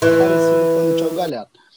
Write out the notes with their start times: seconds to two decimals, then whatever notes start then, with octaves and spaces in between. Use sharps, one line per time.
0.02 E3